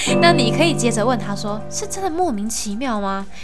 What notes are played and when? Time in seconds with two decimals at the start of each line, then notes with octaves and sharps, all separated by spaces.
0.06 D3 G3 B3 F4 D5 E7